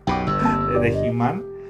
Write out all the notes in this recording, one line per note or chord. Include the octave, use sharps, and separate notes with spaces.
B1 F#2 B2 G5 B5 D6
G1 G2 E6
A#3 C4 A5
G4 D5
D#5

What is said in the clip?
de, He-Man.